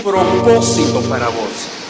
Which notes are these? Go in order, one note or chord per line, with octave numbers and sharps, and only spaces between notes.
F#2 A#2 F#3 D4 G4 D6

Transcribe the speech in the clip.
propósito para vos,